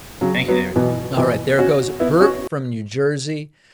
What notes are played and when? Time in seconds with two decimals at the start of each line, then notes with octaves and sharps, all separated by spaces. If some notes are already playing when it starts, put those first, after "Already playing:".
0.21 C#3 F#3
0.48 F#3 B3
0.76 B2 E3
1.17 B2 E3
1.59 C#4 F#4
2.00 B3 E4
2.20 C#4 F#4